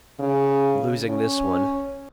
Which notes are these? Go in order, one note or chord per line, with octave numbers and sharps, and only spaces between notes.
C#3
C#4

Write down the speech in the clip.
losing this one,